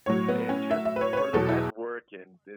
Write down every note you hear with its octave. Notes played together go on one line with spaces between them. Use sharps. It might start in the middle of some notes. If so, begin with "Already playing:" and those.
A2 F#3 C#5
B3
C#4
E5
E5
B4
C#5
B4
C#5
E2 B2 F#3 A4
E4